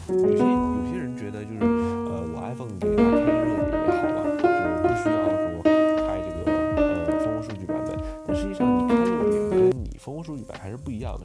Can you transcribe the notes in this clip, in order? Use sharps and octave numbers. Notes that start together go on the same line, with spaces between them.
F#3
G#3
B3
A#3
G#3
A#3
D4
D#4
D#4
D4
D#4
F4
D#4
D4
F4
D#4
F4
D#4
D#4
D#4
D#4
D4
D#4
D#4
D4
B3
A#3
G#3
F#3